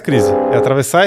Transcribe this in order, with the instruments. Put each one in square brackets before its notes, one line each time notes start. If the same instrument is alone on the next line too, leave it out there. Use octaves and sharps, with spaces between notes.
[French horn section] G2 C4 G#4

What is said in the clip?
crise, é atravessar